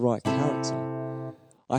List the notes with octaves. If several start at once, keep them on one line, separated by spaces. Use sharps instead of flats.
C3 E4 A4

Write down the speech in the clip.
right character. I